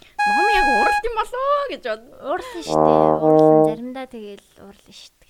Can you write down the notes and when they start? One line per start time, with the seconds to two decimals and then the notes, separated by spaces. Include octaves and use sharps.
0.19 G#5
2.69 D#2
3.21 D#3